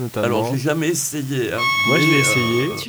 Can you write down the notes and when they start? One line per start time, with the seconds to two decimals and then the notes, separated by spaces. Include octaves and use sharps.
1.59 C#6